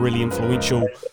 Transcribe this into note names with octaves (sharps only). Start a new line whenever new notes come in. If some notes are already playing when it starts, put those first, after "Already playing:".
Already playing: F#2 G#3
F#2
A#4
F3 B4
A#4
C#2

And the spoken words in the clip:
really influential